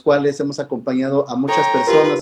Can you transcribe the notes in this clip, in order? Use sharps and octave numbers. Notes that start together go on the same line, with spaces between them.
A4 C#5 G5 A#5
F4 G4 A#4 B4